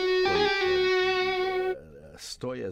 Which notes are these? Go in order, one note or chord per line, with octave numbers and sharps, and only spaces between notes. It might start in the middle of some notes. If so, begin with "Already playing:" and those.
Already playing: F#4
G4
G#4
G4
F#4